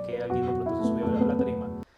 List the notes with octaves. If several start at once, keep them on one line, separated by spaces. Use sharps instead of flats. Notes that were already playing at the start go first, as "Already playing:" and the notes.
Already playing: B1 B2 D5
B4
F#1 E2 B2 F#4
F#4
E4
A3
B3
F#1 E2 B2 A3
B3
B3